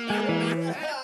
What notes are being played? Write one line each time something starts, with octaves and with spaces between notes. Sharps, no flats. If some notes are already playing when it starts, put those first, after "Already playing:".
Already playing: A#3
G#3
E3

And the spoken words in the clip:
real.